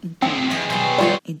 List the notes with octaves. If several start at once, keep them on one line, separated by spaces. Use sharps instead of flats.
D2 F3 C4
E2 G#4 D#5
B2 F#3 G3 C5
F3 G3 F4 C#5 D5 C6